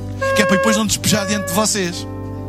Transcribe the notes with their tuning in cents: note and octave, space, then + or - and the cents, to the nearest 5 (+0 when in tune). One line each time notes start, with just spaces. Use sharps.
C#5 -40
C#5 +35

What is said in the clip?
que é para depois não despejar diante de vocês.